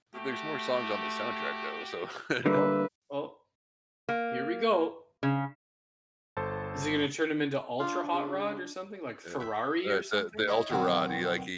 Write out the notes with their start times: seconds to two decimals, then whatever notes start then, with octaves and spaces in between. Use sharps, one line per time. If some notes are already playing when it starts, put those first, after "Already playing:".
0.15 A3 F#4 G4
2.46 D3 G3 A#3 B4 E5
4.09 A#3
5.23 C#3
6.37 G1 A4 C5 A5 A6
7.80 D4 F4
8.13 C#3
9.40 E5
10.48 D#4 E4 C#5 D#5
10.70 B2 D3 D#3 F#3 C4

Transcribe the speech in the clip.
there's more songs on the soundtrack though. So oh, oh, here we go. Is he going to turn him into Ultra Hot Rod or something like Yeah. Ferrari or the, something? the Ultra Rod, he like he